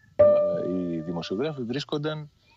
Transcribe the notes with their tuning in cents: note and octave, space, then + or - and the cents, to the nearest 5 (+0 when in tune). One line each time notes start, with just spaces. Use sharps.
D5 +15